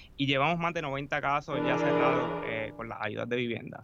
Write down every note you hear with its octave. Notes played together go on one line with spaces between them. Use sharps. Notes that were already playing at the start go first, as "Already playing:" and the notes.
E3 D4 G#4 A#4